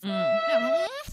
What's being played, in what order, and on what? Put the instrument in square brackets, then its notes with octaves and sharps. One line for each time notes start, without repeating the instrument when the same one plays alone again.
[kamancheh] E5